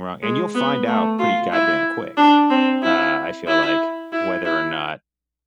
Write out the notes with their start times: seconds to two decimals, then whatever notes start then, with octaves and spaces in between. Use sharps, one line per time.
0.23 G#3
0.55 B3
0.87 A3
1.19 F4
1.53 E4
2.17 D4
2.50 C4
2.83 E4
3.48 E4
4.13 E4
4.45 E4